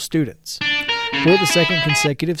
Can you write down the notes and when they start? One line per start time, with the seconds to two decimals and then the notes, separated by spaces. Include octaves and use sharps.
0.61 D4
0.89 A#4
1.13 C#3
1.28 G#4
1.51 E4
1.70 E4
1.89 G#4